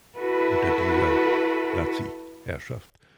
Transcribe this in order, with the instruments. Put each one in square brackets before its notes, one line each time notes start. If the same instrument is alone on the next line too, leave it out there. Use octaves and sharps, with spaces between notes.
[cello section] E4 F#4 A4 B4